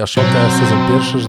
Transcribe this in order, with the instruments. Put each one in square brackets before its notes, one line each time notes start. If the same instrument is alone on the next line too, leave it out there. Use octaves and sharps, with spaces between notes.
[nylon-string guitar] B2 F#3 [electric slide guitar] C4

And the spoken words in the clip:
Ashokę, sezon pierwszy, że